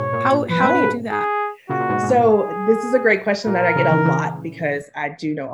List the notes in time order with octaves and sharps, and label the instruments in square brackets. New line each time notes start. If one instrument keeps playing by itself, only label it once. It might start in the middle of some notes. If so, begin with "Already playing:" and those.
Already playing: [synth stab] G#2 B2 [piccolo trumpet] C#5
[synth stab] A#2
A#2
[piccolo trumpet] B4
G#4
[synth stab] A#2 C#3 [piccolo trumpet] F#4
[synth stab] A#2
G#2 B2
G#2
A#2
[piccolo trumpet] G#4
[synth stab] A#2 [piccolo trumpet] A#4
[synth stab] A#2
A#2 C#3
C#3 E3
C#3 E3